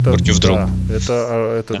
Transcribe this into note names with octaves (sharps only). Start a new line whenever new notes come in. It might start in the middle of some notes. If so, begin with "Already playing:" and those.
Already playing: B2
F2 F3
B1 F2 F3
F#2 F#3
B1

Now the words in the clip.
против да, друг. Это, а, это, да.